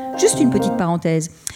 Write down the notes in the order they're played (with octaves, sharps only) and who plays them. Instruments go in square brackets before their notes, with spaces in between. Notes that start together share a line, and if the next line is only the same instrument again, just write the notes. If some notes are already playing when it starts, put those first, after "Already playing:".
Already playing: [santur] C4
D#4 C5 F5
[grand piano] C3 [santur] C4
[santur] D#4 C5 F5
[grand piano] A#3